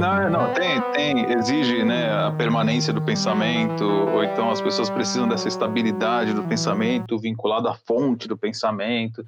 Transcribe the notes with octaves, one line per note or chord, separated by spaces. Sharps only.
G3
B3
C4
C4
B3
F#3
E3
D#3
G3
F#3
E3
E3
E3
E3
E3
G3
F#3
E3
F#3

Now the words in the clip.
Não, muito... não, tem, tem, exige né, a permanência do pensamento, ou então as pessoas precisam dessa estabilidade do pensamento vinculado à fonte do pensamento.